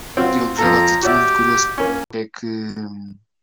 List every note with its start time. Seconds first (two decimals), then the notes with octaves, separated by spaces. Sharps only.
0.17 C4 F4 F#4
0.59 F2 F4 A4 A#5
1.03 F#4 G4 D5 E5
1.78 A#3 C#4